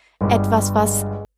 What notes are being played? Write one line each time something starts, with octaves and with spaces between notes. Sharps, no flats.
G1 G2 G3 G#3
G#3